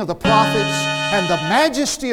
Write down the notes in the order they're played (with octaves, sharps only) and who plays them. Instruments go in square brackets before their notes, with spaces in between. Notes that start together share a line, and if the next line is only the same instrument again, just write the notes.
[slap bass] D3 F#3 [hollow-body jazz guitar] C#4 [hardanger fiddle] D#5 [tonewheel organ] A5 F#6